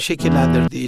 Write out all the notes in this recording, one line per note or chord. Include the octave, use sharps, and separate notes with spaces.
E2 E3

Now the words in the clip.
şekillendirdiği